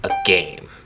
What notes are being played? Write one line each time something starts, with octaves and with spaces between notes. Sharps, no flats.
G5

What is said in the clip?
a game